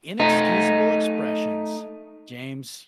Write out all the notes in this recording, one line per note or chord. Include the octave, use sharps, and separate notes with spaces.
A3 D#4